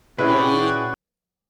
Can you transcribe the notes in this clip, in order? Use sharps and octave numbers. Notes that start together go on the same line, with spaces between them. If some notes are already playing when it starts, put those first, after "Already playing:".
A#2 C#4 E4 F#4 G#4 B4 D5 G5